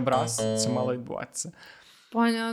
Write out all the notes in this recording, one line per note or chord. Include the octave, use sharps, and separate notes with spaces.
A#2
A2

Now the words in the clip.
б раз це мало відбуватися. Поня,